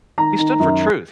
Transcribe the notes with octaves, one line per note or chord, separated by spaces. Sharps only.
D#3 A#5
D#3
F#2